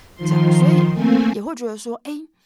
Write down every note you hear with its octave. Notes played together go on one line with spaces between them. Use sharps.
D#3 F3 C6
A3 A#3 C4 G#5